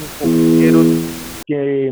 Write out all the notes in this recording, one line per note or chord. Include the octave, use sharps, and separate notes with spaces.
E2